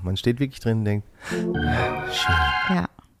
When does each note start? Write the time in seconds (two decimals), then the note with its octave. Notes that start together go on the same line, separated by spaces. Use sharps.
1.31 F3 A3
1.54 D#2 A#2 D3 F#5 G6
1.76 F#4 A#4 C5 D#5 D6 D#6
1.99 F#5
2.16 F#5 G#5 C6 F6 G6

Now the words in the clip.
Man steht wirklich drin und denkt, schön. Ja.